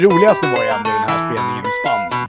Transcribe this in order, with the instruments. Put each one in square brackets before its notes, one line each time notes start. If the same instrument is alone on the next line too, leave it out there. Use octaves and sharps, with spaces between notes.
[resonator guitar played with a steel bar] B4
G4
F#4
C5
A#3
A3
E3
B2
B4
F5
B2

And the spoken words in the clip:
roligaste var ju ändå den här spelningen i Spanien.